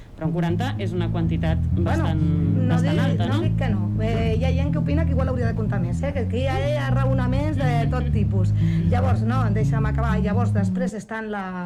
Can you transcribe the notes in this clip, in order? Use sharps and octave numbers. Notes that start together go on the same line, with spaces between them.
E3
G#2
A2
A1
E2
E1
F#2
F#1
E3
G#2
E3
G#2
A2
A1
G#2
G#1
E2
E1
E2
E1
G#2
A1
B2
E2
F#2
F#1
B2
B1
F#2
G#1
D3
D2
G#2
G#1
E3
F#2
A2
A1
C#3
C#2
F#3
G#2
F#3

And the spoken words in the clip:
però un 40 és una quantitat bastant, no, bastant dic, alta, no no? dic que no. Eh, hi ha gent que opina que igual hauria de comptar més, eh? que aquí hi ha, hi ha raonaments de tot tipus. Llavors, no, deixa'm acabar. Llavors, després estan la